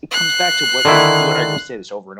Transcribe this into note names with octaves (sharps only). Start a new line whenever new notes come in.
F#6 C7
D3 D#3 E4